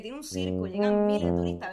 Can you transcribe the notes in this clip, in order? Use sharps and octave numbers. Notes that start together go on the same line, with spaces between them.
F#2
G#3
F2